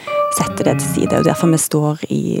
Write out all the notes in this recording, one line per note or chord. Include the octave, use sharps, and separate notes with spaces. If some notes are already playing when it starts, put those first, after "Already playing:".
D5
F#2
G3
C#3
F2
D#5
C#4